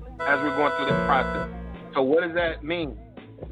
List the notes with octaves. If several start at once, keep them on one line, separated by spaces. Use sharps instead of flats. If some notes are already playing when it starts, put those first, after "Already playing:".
B4 E5
F3 A#3 C#5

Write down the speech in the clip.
as we're going through this process. So, what does that mean